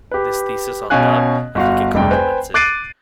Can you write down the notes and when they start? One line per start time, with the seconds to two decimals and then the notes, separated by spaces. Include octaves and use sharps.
0.11 G4 B4
0.90 B2 C#4 F5 G#5 F#6
1.55 G1 F#4 F5
1.94 F1 C#2 G2 G5
2.10 B4 C5 G5 G#5
2.54 D6 F#6 A6 C7 D7 D#7